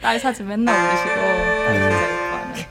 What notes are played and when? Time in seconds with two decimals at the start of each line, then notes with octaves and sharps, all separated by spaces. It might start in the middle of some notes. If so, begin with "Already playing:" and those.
0.67 F3 D5
1.07 A3
1.90 F3